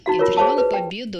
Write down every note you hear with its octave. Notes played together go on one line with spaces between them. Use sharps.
D#4 F#4 F5
F4 A#4 C#5
G#4 C5 C#5 F5 A5
B4
G5